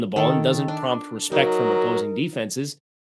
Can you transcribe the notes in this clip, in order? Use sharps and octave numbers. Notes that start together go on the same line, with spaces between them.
D#3 A4
D4
F#3 D#4 A#4